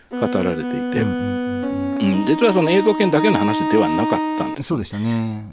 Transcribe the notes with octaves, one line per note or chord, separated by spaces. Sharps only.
B3
B3
C#4
D#4
D#4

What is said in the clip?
語られていて、うん実はその映像権だけの話ではなかったんですそうでしたね。